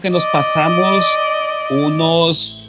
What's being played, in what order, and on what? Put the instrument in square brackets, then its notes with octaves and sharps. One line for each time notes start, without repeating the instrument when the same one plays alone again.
[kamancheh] D5 D#5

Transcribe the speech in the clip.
que nos pasamos unos